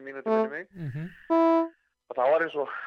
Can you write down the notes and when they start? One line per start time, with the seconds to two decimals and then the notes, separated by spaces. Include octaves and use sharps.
0.26 A3
1.30 E4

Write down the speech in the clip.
mínúti minni mig Mhm. og það var eins og,